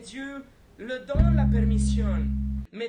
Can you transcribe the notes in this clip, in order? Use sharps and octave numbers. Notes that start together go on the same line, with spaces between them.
C2 G#3